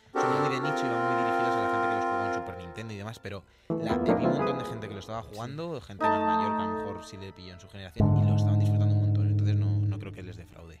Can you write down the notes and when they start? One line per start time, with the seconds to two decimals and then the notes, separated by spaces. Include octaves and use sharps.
0.15 C4 D4 F#4 G4 A4 A#4
0.63 C4 F4 A#4
3.70 E3 A3
3.89 E2 A#3 B3 E4 F4 E5
4.07 F3 A3 A#3 C4 D4 D#4
4.22 E3 G3 C4 E4 F4
4.39 G#4 B4 D#6
6.00 A3 D#4 A5
8.00 G#2 D3